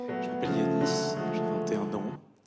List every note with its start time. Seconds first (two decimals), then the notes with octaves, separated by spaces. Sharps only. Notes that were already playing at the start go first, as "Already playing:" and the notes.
Already playing: B3
0.08 F#3 A3
0.44 C#3 F3 A3
0.80 D3 F#3
1.16 F3 G#3 A3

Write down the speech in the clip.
Je m'appelle Yanis, j'ai 21 ans,